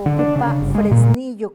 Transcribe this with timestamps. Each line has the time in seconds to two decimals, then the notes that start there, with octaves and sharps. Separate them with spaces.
0.06 D3
0.19 D4
0.36 C#3
0.61 G1
0.75 G#3
0.91 A#2